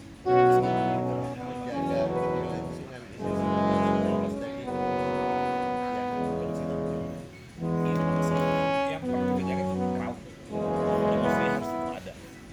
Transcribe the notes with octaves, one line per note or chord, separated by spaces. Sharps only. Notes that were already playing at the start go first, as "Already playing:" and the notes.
B1 B2 F#3 C#4 F#4
B3 E4
C#4
B3
F#1 E2 B2 F#3 C#4
F#4 B4
F#1 F#2 E3 G#3
B3 E4
C#4
F#1 F#2 F#3 B3
E2 C#3 G#3
E2 E3 G#3 B3
C#4
C#4
F#2 F#3 B3
C#4
B3
F#1 E2 C#3 E3 G#3
B3 E4
B3 E4